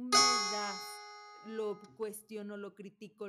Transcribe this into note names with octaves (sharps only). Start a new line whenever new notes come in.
G#4 F#5 C#6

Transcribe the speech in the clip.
me das lo cuestiono, lo critico,